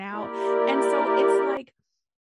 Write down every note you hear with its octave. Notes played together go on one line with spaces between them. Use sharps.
A#3 E4 G4 A#4 D5